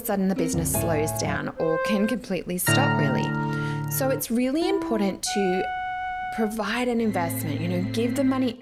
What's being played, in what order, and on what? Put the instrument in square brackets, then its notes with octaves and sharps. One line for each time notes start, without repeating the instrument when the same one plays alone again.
[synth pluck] C4 A#4
C#2 F#2 D3
[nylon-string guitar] A2 G#5
[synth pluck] D#2 F#3 F5
[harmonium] C5
[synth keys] A2 D3 A#5 F6
[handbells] E4
[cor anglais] F#5
[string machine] A2 C4 B6 C7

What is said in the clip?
sudden the business slows down or can completely stop, really. So it's really important to provide an investment, you know, give the money